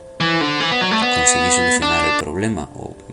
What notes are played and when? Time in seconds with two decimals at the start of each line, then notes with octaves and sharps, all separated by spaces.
0.20 E3
0.41 D3
0.60 E3
0.71 B3
0.81 F#3
0.91 A3
1.02 B3
1.82 D4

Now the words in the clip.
Conseguí solucionar el problema, o